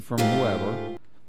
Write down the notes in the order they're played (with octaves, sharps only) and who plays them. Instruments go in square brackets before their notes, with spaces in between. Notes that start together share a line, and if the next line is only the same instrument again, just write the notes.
[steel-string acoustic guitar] G#2 A3 F4 G4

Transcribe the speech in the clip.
from whoever.